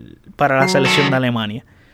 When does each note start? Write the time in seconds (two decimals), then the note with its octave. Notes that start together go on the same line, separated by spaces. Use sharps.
0.60 F#3 A#5 C7
0.86 D#3 A4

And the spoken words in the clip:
para la selección de Alemania.